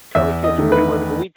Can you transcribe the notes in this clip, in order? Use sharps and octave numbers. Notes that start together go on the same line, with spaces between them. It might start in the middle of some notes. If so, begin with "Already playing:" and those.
E2 E5
D#5
D#3 A3
B4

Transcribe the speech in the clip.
tell the kids, well, where you want to go eat